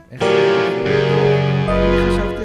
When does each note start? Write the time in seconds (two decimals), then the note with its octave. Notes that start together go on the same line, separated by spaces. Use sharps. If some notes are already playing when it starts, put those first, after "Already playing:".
0.21 A2 F3 F#3 C#4 G4 A#4 D5
0.85 F#2 C#3 G#4
1.23 C#3
1.68 F#1 F4 G#4 B4 D#5